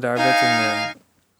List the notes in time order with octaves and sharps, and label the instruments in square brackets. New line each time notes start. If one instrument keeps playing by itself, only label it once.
[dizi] D#4 [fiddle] F5 G#5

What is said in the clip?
Daar werd een, um,